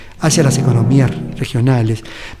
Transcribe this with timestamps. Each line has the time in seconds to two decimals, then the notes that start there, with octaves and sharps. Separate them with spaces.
0.21 C3 D#3 E3 F#3 G3 A#3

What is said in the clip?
hacia las economías regionales.